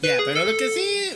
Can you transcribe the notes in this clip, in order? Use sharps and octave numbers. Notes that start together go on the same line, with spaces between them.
B4
G#4
A4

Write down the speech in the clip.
Ya, pero lo que sí